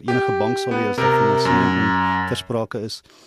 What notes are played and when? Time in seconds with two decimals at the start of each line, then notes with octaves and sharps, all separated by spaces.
0.08 G4
0.71 B3
0.98 C3 A#4
1.45 F#2